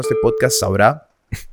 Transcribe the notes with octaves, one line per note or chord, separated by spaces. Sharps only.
A4